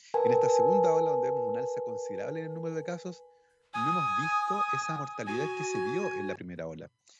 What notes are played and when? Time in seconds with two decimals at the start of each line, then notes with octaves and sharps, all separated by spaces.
0.14 A#4 B4 G#5 A5
3.74 G#5 D#6
5.27 F#4 G#5